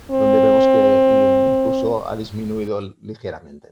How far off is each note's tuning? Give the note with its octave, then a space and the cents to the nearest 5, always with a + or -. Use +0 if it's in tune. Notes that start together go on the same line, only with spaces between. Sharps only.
C4 +20